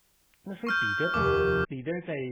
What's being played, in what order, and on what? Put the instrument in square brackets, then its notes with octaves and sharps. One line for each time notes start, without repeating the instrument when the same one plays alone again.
[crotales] C#6 F6 G6
[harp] F1 D#2 [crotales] D6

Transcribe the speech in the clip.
那所以彼得的彼得在